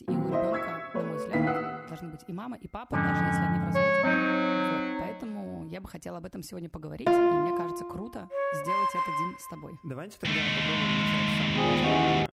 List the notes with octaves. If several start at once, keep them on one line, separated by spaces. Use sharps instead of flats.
D#2 A#2 F#3 C4
E4 C5 D#5 E5
C#6 E6 G#6 B6 C#7
A3 B4 C#5
D#2 D#4 E4 B4 F5 B6
F#5 D#6 E6 F#6 C7
F2 G#2 D3 C#4
C#5
F#3 C4 D#4
F4
C#5
C6
C6
D#2 G#3 A3
A#2 B3 C4 G#4
E3 G#3 C#4 G4 F#5